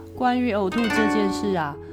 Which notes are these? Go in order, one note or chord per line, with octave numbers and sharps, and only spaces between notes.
D#4
C5
F#5
D4
F#4